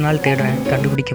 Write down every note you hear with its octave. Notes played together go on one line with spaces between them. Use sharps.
F2
F#5 G#5
C3 G#3
D2 C3
C4 D#4 F4 G#4 C#5
D#3 G#3